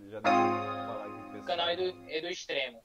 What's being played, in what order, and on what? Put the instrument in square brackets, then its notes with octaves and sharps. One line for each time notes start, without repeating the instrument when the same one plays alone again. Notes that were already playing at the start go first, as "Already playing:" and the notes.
[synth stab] G#2 C4 F4 C#5 D#6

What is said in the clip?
Já deixa eu falar aqui o O pessoal. canal é do, é do extremo.